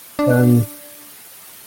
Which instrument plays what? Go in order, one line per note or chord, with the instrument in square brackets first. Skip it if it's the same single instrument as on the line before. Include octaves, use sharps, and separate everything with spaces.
[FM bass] D4